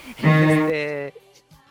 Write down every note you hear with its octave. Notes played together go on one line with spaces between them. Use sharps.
D#3